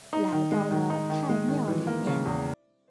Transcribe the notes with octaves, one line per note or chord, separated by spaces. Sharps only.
D#4
D#3
G#3
D#3
D#4
D#3
G#3
D#3
E3
A#3
C#3
E2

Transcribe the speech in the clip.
来到了太庙里面，